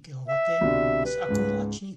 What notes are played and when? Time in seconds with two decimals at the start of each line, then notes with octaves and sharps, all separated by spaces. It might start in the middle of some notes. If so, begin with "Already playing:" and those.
0.28 E5
0.61 C2 B2 D3
1.05 B4
1.28 C#2 G#2